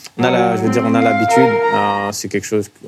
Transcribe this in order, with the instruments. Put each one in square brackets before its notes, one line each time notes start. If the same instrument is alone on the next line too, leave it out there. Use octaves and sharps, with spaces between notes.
[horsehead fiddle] F#3
C4
F5
A#4
A#5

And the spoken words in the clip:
a la, je veux dire, on a l'habitude. C'est quelque chose